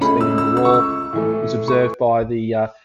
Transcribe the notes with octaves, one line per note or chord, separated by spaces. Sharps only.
C#2 C#3 A3 C#4 B5
E6
E6
E6
C#6
E6
A2 E3 A3
C#6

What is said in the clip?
speed into the wall. It Was observed by the uh,